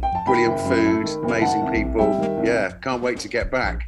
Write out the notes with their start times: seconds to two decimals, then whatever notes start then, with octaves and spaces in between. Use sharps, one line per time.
0.03 G5
0.15 A5
0.27 D#3 G5 B5
0.46 F#1
0.66 F#2
0.85 A3
1.04 D#3
1.23 F#1
1.42 D#3 F#5 A5
1.61 C2
1.80 C3
1.98 G3 E5 G5
2.18 D#3
2.37 C2